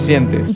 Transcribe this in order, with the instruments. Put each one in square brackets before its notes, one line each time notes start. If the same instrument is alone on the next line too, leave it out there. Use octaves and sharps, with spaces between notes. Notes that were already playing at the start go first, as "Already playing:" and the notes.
Already playing: [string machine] F#2 C#3 E3 B4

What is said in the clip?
sientes. Y